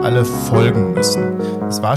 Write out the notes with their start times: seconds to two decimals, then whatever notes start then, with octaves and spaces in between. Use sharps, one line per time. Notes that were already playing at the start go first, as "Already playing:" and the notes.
Already playing: C#2 F#4
0.11 B2
0.33 C#2
0.54 F#3 G#4
0.75 F#3 A#4
0.97 G#2 B4
1.18 F#3
1.39 G#2 A#4
1.61 G#2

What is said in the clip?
alle folgen müssen. Es war